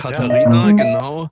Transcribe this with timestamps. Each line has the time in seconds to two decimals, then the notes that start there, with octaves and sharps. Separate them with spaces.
0.18 B2
0.30 D#5
0.45 A#2
0.63 G#3
0.79 E5